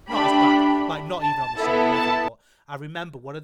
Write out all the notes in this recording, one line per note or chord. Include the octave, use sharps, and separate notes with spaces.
A3 D4 G4 B5
A5
B3 E4 A4
A5